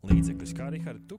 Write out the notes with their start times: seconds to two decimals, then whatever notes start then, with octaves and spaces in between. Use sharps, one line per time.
0.10 E3 C#4